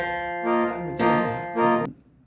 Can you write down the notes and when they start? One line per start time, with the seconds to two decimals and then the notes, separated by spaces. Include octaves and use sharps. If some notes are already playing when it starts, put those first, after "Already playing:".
Already playing: F3
0.43 A#3 F4 A#4 D#5
0.99 F3 A#3 F4 A#4 D#5
1.55 A#3 F4 A#4 D#5